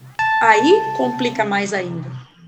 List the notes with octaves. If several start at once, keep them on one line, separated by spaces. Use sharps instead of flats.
A5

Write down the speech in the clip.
aí complica mais ainda.